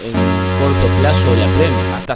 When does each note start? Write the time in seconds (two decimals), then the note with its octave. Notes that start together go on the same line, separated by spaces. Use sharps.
0.14 F#2 F#3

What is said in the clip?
en corto plazo la Premier. Hasta